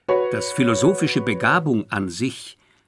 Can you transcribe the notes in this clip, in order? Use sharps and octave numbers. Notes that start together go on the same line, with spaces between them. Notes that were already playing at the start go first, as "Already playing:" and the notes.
F#4 B4 C#5